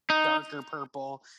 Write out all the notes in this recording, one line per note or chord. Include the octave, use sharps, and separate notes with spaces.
D#4